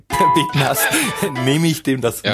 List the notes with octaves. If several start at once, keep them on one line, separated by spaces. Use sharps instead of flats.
F4 G#4 B5
F#5
A4 E5
A4 B4 D5 D6
E4 F4 D5 E5